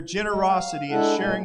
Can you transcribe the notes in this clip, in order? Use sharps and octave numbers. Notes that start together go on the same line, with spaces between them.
G#3
F5
G#3 D4 E4 A4 F#5
A#2 G#3 G#5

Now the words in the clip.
generosity in sharing